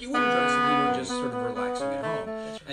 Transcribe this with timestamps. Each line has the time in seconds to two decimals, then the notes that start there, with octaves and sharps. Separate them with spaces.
0.15 C#3 B3
0.39 C#3
0.62 C#3
0.86 F#2
1.09 B3
1.33 B3
1.55 B3
1.80 C#3
2.03 A3
2.27 A3